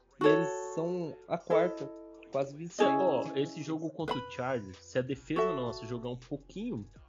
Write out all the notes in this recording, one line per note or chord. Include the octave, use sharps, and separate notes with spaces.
F#4 A4 C#5
E4 A4 D#5
C#4 E4 G#4 D#5
B4 E5 B5
F#4 A4 E5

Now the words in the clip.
E eles são a quarta, quase 26. Se, ó, esse jogo contra o Chargers, se a defesa nossa jogar um pouquinho